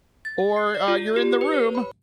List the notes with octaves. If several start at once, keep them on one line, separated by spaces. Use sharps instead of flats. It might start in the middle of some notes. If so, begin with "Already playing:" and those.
A6
C7
D5
F4
G4
B4
C#5
B5